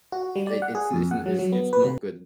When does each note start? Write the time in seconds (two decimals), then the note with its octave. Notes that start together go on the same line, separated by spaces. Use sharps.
0.12 F#4
0.36 G3
0.47 D5
0.62 F#5
0.75 G#4
0.93 F2
1.11 F#5
1.26 F#3
1.39 F#3
1.52 B3
1.73 B4
1.84 C3